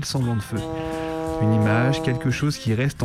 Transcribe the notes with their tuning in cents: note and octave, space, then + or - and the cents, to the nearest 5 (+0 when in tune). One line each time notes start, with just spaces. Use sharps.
E3 -45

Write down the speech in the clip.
le semblant de feu. Une image, quelque chose qui reste